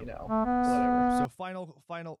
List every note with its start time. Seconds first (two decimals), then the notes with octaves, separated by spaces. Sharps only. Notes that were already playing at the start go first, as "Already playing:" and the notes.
0.28 A3
0.45 B3